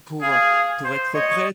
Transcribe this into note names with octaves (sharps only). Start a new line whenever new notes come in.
G#4 F5
C5
C#5 D#5